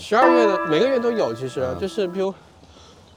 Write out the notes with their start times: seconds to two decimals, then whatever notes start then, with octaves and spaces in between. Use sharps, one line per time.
0.22 E4 D5 A5 B5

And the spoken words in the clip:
十二月的每个月都有，其实、嗯就是比如，